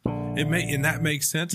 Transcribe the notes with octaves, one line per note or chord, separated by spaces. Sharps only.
A#1 D3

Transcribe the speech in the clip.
It may and that makes sense.